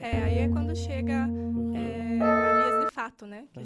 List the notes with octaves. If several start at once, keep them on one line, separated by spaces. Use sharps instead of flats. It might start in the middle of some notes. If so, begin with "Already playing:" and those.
F2 A#3
A4 D#5